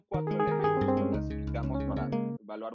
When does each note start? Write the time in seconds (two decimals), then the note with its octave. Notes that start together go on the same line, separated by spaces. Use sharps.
0.14 D#3 A#4
0.27 G#4
0.31 G#3
0.39 G#4
0.47 D#3 A#4
0.59 G4
0.64 G2 G#4
0.77 C4
0.81 G2
0.88 C4
0.97 G#3 C#4
1.13 C#2 D#4
1.30 C#3
1.47 C#2
1.63 C#2 C#4
1.75 C#3 C#4
1.88 C4
1.96 C#3 A#3
2.12 G#3 A#3